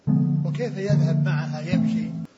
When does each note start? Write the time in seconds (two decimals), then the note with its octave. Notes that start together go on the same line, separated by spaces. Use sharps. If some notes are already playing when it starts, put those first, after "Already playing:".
0.07 D3 F3 G#3 B3
0.89 D3 F3 A#3
1.72 E3 A3 C4